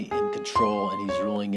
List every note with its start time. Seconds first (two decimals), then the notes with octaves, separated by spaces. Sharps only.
0.11 G#4
0.56 C6
1.09 C#5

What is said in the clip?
in control and he's ruling